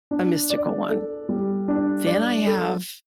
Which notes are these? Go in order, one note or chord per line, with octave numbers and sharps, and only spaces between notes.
D4
D5
A4
G3
D4
D5
A4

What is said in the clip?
a mystical one. Then I have